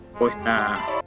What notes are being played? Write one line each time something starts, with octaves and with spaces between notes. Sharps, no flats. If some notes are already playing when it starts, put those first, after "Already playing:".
G#3
G4 C6
C6 D6
E5 A5 B5
E4 C#5 D5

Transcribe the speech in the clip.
puesta,